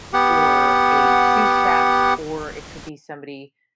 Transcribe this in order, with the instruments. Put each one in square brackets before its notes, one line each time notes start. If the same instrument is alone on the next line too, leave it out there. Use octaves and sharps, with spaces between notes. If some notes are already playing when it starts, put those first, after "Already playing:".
[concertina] B3 G4 F#5